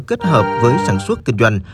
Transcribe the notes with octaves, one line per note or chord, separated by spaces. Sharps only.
G2 A#4 G5 F6